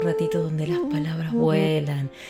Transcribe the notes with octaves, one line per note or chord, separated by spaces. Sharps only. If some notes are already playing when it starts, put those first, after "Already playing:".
Already playing: A4
F4
C4
D4
A#3
G3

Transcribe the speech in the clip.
ratito donde las palabras vuelan